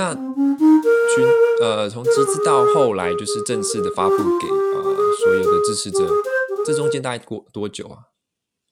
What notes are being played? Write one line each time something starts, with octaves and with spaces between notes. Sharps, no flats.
C4
C#4
D#4
A#4
A#4
G#4
G4
G#4
G#4
G#4
G4
A#4
G#4
G4
D#4
F4
F4
G4
G4
G#4
A#4
G#4
G4
G#4
C5
G4
G#4
A#4
A#4